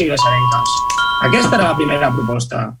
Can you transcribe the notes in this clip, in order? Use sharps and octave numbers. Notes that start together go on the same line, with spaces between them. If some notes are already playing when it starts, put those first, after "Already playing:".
B5 C#6
F6 G7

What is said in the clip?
i vilassarenques. Aquesta era la primera proposta.